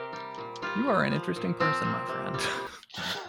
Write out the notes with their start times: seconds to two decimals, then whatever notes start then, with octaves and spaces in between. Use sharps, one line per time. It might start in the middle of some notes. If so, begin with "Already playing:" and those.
Already playing: C3 G4 A#4
0.13 G3
0.38 A#2
0.62 G3 F4
0.87 A#2
1.11 F3
1.36 A#2
1.60 F3 C4
1.85 A#2
2.09 C3
2.34 G3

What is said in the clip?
You are an interesting person, my friend.